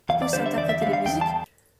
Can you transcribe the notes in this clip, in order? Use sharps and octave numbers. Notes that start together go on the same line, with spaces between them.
E2 F5
D5
D3 G3 C5
E5
E2 D5
E5
D3 G3 F5
F5
E2 G5
A5